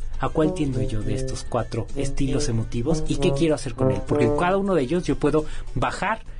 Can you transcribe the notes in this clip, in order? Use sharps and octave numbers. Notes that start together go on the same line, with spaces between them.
F#3
C3
C3
C#3
D3
D#3
C#3
C3
D3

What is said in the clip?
¿A cuál tiendo yo de estos cuatro estilos emotivos? ¿Y qué quiero hacer con él? Porque en cada uno de ellos yo puedo bajar